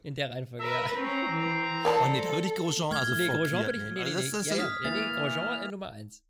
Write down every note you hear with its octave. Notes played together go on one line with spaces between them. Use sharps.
A#4 B4 E5
C4 C#4 A#5
E3
A4 A#4 D5 A5
A3 F6 G#6 G7
D#6 F6 B6
E3 A#3 F6 A6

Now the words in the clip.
In der Reihenfolge, ja. Oh nee, da würde ich Grosjean also Nee, vor Grosjean würde ich. Nee, nee, Also nee, das, das, ja, ja, ja, nee, Grosjean äh, Nummer eins.